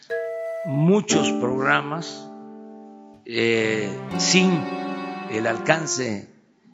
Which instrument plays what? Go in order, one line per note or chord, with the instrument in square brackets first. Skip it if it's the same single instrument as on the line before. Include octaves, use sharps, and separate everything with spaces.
[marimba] A#4 G#6 [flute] E5
[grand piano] A3 D4 G4
[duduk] C3 [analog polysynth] G3
[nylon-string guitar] F3 D4 [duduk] C#4 [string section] F#4
[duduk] F4